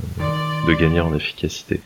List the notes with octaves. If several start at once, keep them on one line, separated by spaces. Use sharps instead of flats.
D#3 D5 C6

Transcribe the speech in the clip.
de gagner en efficacité.